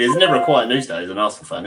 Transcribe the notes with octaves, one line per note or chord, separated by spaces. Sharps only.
C6
C5
C#5
F5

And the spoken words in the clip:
It's never a quiet news day as an Arsenal fan.